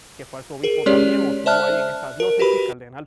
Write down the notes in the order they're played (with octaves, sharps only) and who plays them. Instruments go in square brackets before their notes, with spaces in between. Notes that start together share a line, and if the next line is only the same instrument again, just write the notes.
[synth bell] G#4 A#4
G#3 C#4 G4 G#4 C#5 D5
C5 D5 E5 A5 F6 F#6
A#4
F#4 G4 B4 B5